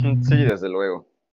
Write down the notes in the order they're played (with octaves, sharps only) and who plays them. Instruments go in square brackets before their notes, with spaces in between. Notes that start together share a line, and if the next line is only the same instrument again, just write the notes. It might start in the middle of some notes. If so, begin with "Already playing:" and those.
Already playing: [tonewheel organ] B2
C3
B2